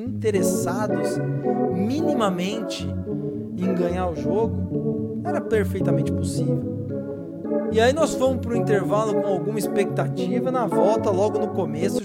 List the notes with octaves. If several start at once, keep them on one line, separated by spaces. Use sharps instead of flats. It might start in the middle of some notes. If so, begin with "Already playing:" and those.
G#2
F#3 A3 C#4
B2
G#3 D4 F#4 B4
C#3
G#3 B3 F#4
G#2
E3 A3 D4 F#4
F#3
C#4 E4
F#2
D3 G#3
A2
F#3 B3 E4 A4
E2
B2 A3 D4
F#2
D3 A3
A2
G#3 D4
F#2
C#3 E3 G#3 C#4
F#2
C#3 E3 B3
G#2
G#3 C#4
E3
A3 D4 G#4
F#2
E3 G#3 C#4
F#2
C#3 F#3 C#4 F#4
D3
G#3 D4 G#4
D3
A3 C#4 F#4
C#3
F#3 B3
E3
A3 C#4 E4 A4
G#2
G#3 C#4 F#4
A2
E3 G#3 B3